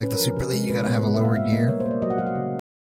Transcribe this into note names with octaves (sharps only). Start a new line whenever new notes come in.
C#4 B4
A#4
F3 B4
C3
G#3
A#2 B4
B3 C#5
B3
E5
A#2 F5
A#3 E5
A#3 D#5
G3 C#5
C5
A#3
D5
F#3 D#5
F#5
F#3 F5
F#5
C#3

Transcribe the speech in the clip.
Like the super late, you gotta have a lower gear.